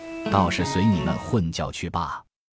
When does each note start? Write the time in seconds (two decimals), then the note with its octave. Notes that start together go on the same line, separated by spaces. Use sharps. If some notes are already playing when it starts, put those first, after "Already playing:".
Already playing: E4
0.26 F#3 A3
0.59 C#3 D#4
0.92 F#3 A3